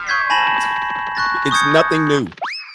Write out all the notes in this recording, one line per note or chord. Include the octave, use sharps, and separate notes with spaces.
C#6 G6 G#6 B6 C7
G#5 A5 B5 A#6 E7 F#7
C#6 F#6 A6 A#6
C#6 D#6 G6 G#6 C#7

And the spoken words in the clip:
It's nothing new.